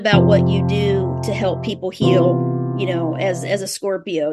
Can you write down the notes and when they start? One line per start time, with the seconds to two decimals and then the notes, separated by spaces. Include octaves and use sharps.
0.12 F2 C3 F3
2.01 C3 E3 B3 F4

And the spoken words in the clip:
about what you do to help people heal, you know, as, as a Scorpio,